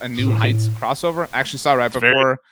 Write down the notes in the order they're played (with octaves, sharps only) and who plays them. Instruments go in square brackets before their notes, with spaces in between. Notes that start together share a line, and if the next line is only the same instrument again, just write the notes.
[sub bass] A2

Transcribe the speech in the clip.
a new heights crossover. I actually saw right It's before.